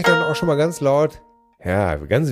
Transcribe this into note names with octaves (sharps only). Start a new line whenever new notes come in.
A#3 A#4